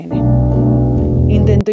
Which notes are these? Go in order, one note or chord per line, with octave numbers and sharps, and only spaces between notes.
B1 B2 A3 D4
B1 B2 A3 D4
E1 E2 B2
E1 E2 B2